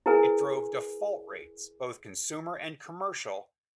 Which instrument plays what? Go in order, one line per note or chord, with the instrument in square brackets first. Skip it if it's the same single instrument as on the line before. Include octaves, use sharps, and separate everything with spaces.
[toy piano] E4 G#4 A#4 B4 G#5